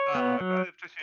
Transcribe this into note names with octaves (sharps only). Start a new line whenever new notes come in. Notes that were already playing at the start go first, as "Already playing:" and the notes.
Already playing: C#5
B3
F#3